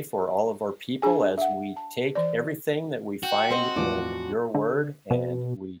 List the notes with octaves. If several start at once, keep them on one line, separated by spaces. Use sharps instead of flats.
D4 G#4 G#5
E5 F#5
A5
E3 D5
F#4 G5
A3 A#3 C4 C5 D#5
E2 A2 F3 D5
D3
B2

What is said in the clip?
for all of our people as we take everything that we find in your word and we